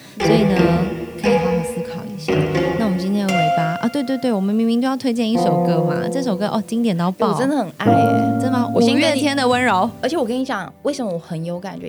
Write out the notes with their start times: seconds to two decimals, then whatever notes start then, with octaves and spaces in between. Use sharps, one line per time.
0.20 E3 G3 G4 G#4
0.57 E2 A#2
1.24 A#3 B3 G#5
2.29 F#2 D3
2.55 F3 C#4
3.28 F5
5.35 F3 B3
7.85 A2 A#3 C#4 F5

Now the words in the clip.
所以呢。可以好好思考一下。那我们今天的尾巴啊，对对对，我们明明就要推荐一首歌嘛，这首歌哦，经典到爆，我真的很爱哎，真的吗？五月天的温柔，而且我跟你讲，为什么我很有感觉？